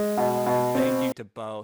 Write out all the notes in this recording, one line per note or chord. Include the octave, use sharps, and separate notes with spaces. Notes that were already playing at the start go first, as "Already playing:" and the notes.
Already playing: G#3
B2
B2
C4